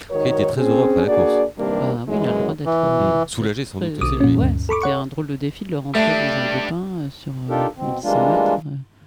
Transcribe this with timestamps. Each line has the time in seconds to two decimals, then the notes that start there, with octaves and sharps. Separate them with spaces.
0.11 G#2 D#3 F#4 A#4 C#5
0.56 C4 C#4 G#4
1.06 A#3 D4 F#4 G#4 D5
1.58 G2 C3 D#3 G3 A#3 D4
2.08 F#2 E3 G#3
2.66 E3
4.01 B1 D6 D#6
4.20 A#2 C#4
4.38 D2 G2
4.69 A4 B5 C#6 D6
4.82 C#5 F#5 C#6
5.95 G3 A3 D4
7.49 D4 D#4 F4 G4 A4 A#4
7.77 B2 C4
8.03 E3 G3 G#3 A#3 D4 F4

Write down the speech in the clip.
Il était très heureux après la course. Bah oui, il a le droit d'être. euh, Mm. Soulagé sans très- doute aussi, mais Ouais, c'était un drôle de défi de le rentrer dans un groupe 1 euh, sur euh, 1100 mètres.